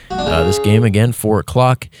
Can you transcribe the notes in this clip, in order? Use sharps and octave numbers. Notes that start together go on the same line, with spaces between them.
F#4
D4
C#3